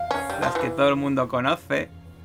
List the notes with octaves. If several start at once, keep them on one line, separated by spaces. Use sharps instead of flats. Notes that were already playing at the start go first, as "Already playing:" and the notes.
Already playing: F5
C#4
G3
F3
E3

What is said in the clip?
las que todo el mundo conoce,